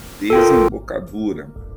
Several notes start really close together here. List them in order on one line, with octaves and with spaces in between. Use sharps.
A4 G5 F4 A#4